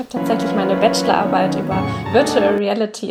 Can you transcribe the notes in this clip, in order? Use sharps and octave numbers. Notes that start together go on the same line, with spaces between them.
E3 F#3 A#3 C#4 F4 B4
D#3 F#3 B3 C#4
F2 A2 C#3 F#3 G#4 C#6
G2 A5 A#5
A3 D4 D#4 F#4 G#4 A4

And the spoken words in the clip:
habe tatsächlich meine Bachelorarbeit über Virtual Reality